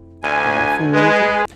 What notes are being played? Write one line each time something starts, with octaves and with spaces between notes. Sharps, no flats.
D2 G#5
G#3 G#4 B4